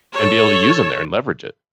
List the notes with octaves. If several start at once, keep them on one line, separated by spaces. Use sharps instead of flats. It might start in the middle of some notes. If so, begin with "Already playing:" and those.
A4 C#5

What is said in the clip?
and be able to use them there and leverage it.